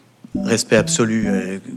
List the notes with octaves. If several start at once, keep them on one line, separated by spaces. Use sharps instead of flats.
G3 B3
E3
G3 B3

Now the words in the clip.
respect absolu, euh,